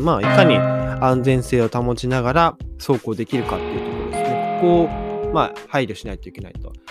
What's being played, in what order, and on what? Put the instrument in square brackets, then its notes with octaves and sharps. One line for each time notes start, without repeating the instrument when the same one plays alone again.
[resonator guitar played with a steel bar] C3 G#3 C4 D#5
[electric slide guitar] F3 A#3 F#4 [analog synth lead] G#4
[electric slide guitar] E3 G#3 [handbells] F5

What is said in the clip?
まあ、いかに安全性を保ちながら走行できるかっていうところですね。ここを、まあ、配慮しないといけないと。